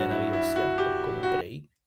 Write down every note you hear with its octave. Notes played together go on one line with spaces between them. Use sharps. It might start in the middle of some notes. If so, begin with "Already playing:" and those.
Already playing: G2 F#3 F#4
E4
E4
F#4
G4
F#4